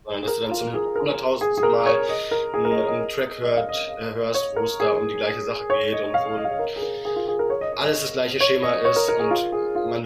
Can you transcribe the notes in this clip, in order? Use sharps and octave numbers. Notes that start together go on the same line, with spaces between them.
G#4
A#4
F4
G#4
A#4
G#4
G#4
A#4
C#5
D#5
A#4
G#4
A#4
D#5
C#5
D#5
D#5
F5
D#5
C#5
A#4
G#4
C#5
D#5
F5
D#5
F5
D#5
A#4
G#4
A#4
G#4
F4
G#4
A#4
C#5
D#5
D#5
D#5
C#5
D#5
C#5
A#4
A#4
G#4
F4
G#4
F4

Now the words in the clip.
sondern dass du dann zum ja. hunderttausendsten Mal einen, einen Track hört, äh, hörst, wo es da um die gleiche Sache geht und wo alles das gleiche Schema ist und man